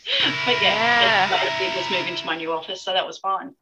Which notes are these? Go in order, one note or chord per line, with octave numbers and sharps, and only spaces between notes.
E4 A#4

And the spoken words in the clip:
but yeah, yeah. it was moving to my new office, so that was fine.